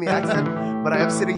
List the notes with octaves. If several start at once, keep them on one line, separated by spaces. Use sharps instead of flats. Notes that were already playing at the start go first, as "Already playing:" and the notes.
A2 G3 A3 G4
E3
D3
E3
A2 A3 G4
G3
A2 E3 A3 G4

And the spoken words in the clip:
the accent, but I am sitting